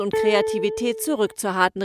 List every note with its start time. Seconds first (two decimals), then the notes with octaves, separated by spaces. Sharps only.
0.13 A4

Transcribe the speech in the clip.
und Kreativität zurück zur harten